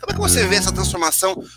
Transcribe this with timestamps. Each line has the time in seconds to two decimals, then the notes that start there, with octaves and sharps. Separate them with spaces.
0.09 F1
0.26 F2
0.42 F#3
0.64 A#1
0.78 C#2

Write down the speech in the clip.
Como é que você vê essa transformação